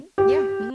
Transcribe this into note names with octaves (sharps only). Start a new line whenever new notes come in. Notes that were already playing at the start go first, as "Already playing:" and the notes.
G4